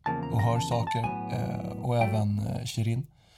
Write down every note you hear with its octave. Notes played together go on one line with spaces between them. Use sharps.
E2 C#3 F3 A#3 A5
A#5
A#5
A5
A#5
A5
A2 F#3 B3 G#5
A2 F#3 A3 G5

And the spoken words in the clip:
och hör saker eh, och även eh, Shirin.